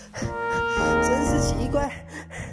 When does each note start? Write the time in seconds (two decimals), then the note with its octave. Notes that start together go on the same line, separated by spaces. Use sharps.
0.22 A#2 A#4
0.77 D#2 A#3 C4 G#4
1.26 F1 A#2 C#4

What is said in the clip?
真是奇怪。